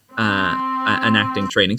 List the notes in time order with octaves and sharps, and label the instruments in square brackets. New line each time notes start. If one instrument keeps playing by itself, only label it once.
[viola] C4